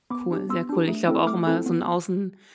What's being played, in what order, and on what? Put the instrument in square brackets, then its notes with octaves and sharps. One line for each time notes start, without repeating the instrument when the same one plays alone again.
[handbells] B3 B5 D6
D4 G4
B3 C6 E6
D4 G4
A3
C4 E4 A4
A3 D6 F6
C4 E4 A4
B3